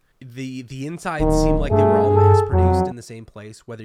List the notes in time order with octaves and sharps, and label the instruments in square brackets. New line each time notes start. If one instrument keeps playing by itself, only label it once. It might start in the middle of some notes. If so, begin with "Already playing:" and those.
[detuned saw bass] D1 [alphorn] D#3
[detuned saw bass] G2 [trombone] A3 [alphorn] G#4
[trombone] A4
[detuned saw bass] F2 [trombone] F#3